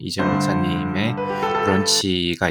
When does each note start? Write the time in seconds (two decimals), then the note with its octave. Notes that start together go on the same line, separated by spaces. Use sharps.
0.19 G2 D3 A3 C5
1.17 B4
1.30 G4
1.43 A4
1.55 A4
1.67 A4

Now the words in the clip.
이재현 박사님의 브런치가